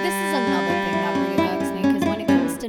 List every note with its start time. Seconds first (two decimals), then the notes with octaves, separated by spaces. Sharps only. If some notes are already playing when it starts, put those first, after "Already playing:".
Already playing: G3
0.47 C#4
0.70 F4
0.93 E4
1.15 C#4
1.38 E4
1.60 C#4
1.84 C#4
2.02 F4
2.06 E4
2.28 G3 C#4
2.36 F3
2.44 E3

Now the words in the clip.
this is another thing that really irks me because when it comes to